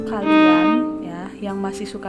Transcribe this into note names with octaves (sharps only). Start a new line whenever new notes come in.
D#4